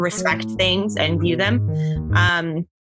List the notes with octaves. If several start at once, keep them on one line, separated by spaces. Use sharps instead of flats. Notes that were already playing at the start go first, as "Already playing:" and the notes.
F#3
A2
G#1
G#2
G2
B2
G#2
D#3
D#2
G#2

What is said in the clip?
respect things and view them. Um,